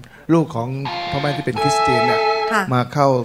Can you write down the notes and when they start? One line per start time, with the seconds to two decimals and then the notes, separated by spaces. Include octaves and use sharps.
0.85 D#2 F4
1.57 A4 E5 G#5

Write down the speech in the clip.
ลูกของพ่อแม่ที่เป็นคริสเตียนเนี่ยมาเข้า